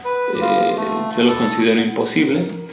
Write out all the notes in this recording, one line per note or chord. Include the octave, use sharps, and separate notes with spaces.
B4
F4
A3
A4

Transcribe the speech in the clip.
eh, yo lo considero imposible.